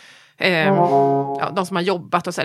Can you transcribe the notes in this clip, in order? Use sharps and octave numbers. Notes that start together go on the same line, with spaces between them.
G3
F3
C#3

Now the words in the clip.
eh, ja, de som har jobbat och så.